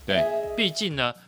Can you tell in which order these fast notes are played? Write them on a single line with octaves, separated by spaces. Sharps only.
E5 D#5 G#4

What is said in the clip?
对，毕竟呢，